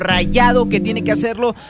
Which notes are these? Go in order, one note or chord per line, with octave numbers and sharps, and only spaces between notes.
G1
G2
F3
D3